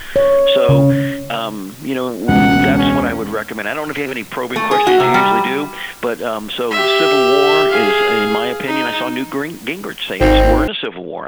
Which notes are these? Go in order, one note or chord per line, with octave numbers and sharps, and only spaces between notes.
C#5
C#3
E1 C#2 F#5
C#4
A3
G#4
F#4
C3
G3
G4 E5
G#4 F5
D#4
G#1 C4 D#4